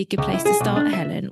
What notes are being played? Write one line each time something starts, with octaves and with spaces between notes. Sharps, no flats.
C#2
E4
G#4
B1
D4
E5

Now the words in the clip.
a good place to start, Helen.